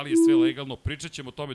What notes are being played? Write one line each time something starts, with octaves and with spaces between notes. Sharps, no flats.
E4